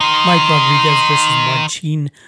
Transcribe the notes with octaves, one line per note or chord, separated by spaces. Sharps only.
D#3 D#4 C6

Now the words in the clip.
Mike Rodriguez versus Marcin